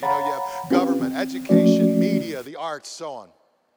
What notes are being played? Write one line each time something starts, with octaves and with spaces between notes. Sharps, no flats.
C#5 F5 F#5 A#5 B5 A6
C4 C#4 F4 G4 B4 F5
C4
F3 A3 A#3 C#4 F#4 D5